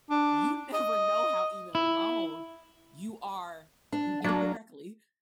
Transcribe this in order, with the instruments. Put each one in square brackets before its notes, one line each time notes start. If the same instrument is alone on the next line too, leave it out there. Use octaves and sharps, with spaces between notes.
[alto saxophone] D4
D#5
[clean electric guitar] E4
[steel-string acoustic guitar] D4
[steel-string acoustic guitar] F#3 A#3 [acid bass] D4